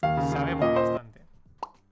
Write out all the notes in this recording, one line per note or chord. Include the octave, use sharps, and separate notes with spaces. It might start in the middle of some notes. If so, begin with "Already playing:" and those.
D#2 F5
C#3
C#3
C#3
A#2 D#5
C5